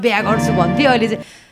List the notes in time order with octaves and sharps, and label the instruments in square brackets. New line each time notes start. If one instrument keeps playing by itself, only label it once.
[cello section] E2 A#2 D3 A#3 D5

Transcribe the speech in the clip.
बिहा गर्छु भन्थ्यो अहिले चाहिँ।